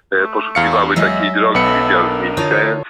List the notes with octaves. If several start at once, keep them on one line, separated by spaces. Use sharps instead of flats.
A3
E2 F5 C#7
F#3 G#3 D#5 E5
B1 B3 A4 E5 B5 C#7
D4 A#4
D3 D#4 F4 C#5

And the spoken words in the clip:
poszukiwały takiej drogi, widziały w niej sens.